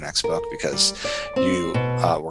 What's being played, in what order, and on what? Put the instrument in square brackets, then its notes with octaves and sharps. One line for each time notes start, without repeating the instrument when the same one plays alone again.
[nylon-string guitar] A#4
G3
D5
C4
B2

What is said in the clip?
next book because you." Uh, were